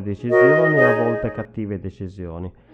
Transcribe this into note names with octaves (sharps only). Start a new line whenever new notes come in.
F#4 A#4 C#5 D#5
D#4 G#4 C#5 D#5